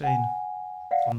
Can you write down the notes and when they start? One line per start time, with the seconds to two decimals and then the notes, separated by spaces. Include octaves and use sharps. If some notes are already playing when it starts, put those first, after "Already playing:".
0.04 F#5 G#5
0.91 D5 F5 F#5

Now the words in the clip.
1. Van